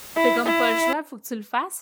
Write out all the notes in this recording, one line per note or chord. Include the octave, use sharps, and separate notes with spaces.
E4
E4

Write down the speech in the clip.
t'as comme pas le choix, faut que tu le fasses.